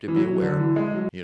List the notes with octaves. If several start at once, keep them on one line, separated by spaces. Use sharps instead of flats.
E3
F#3
D3
E3
G#3
F#3